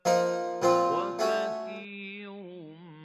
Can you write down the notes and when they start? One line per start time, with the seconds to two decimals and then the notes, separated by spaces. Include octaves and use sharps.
0.05 F3 A#3 D#4 A#4
0.62 A#2 F3 C4 F4
1.19 A3 C#4 F#4